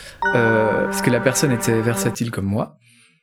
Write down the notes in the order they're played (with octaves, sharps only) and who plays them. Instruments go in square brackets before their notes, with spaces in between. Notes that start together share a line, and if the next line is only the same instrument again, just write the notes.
[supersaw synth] G3 [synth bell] A#5 F#6